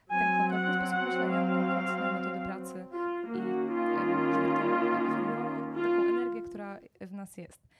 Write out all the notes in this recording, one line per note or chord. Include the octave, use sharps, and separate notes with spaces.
F#3 C4 G#5
F#5
F#5
F5
F4
D#3 A#3 C#4 F#4
F4
F4